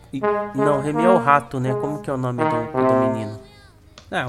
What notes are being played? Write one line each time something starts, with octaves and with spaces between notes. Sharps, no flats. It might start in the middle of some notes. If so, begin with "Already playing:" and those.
G#3
G#3
A#3
G#3
D#3
C3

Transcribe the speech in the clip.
Não, Remy é o rato, né? Como que é o nome do, do menino? Ah,